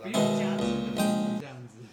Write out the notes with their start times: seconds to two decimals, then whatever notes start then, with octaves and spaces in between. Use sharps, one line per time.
0.14 B2 D#3 G#3 E4
0.59 C#2 A#2
0.97 A#1 G#3 G5